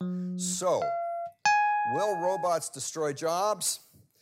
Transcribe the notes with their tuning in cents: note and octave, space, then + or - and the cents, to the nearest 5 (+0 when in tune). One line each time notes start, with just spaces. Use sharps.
F#3 -40
F5 -35
G#5 +5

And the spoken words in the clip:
So, will robots destroy jobs?